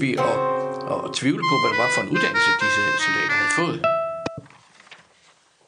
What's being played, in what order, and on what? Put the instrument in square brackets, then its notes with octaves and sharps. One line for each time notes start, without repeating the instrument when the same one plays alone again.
[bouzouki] C#3 C4 F#4 C5
[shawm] C6
B4
C5
A#4
C5
D#4
D4
[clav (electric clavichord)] E5